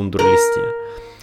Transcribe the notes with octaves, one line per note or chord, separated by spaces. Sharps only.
A#4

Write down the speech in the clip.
Wunderlist.